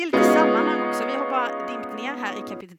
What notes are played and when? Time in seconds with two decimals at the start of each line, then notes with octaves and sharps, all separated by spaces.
0.13 G#3 B3 C#4 D#4 F4